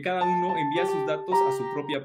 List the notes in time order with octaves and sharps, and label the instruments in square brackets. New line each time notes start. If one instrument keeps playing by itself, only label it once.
[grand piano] A5
A5
[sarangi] G4
[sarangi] G4 [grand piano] A#5